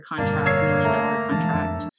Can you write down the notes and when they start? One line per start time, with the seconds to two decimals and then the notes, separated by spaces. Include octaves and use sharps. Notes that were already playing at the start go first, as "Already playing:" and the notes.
0.18 G1 F2 B2 A#3 D4
0.46 C#5 E6 G#6 C7
0.85 A3 E5 A#5
1.31 E3 G#3 D4 A5
1.53 F2 D4